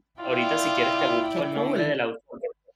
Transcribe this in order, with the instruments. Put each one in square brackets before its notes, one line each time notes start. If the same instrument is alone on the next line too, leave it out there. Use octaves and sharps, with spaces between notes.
[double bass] E4 [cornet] F4 [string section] D5 G5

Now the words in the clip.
Ahorita si quieres te busco el nombre del autor,